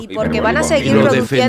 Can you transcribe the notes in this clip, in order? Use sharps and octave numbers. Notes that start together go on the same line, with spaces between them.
D#2
A2